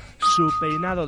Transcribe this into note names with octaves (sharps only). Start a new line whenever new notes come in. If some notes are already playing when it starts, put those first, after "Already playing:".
D#6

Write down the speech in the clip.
Su peinado